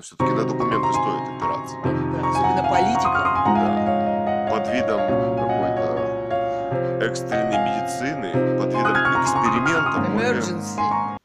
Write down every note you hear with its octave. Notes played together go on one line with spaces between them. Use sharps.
C3 D#3 F#3 C4 D#4 A#5 C#6
C#6
C6
A#5
G#5 C6
A#5 C#6
F2 C3 D#3
A#5 C#6
G#5
F#5 A#5
F5 G#5
F#5 A#5
A#5 C#6
C6 D#6
C#6 F6
C6 D#6
G#5 C6
G#2 F3 G#3 F#5 A#5
F5 G#5
F5 G#5
D#5
C#5 F5
D#5
D#5 F#5
C#5 F5
D#5
C#5
D#5
C#5 F5
C2 A#2 F#3 C#4 C#5 F5
G#5
D#5 F#5
D#5
C#5
C#5
C#5 F5
C3 F3 C4
D#5 F#5
F5 G#5
C3 F3 C4 D#4
G#5 C6
D#6 F#6
F6 G#6
C#6 F6
A#5 C#6
G#5 C6
A#5 C#6
C6 D#6
C6 D#6
C#6 F6
C#6 F6
C6 D#6
G#2 D#3 A#3 C#4
G#5 C6
A#5 C#6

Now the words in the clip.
все-таки на документы стоит опираться, да? Да, особенно политикам. Да. Под видом какой-то экстренной медицины, под видом эксперимента мы Emergency.